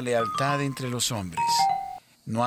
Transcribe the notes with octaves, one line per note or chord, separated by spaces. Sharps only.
D#6
D6
C6
A#5
A#5
G5
F#5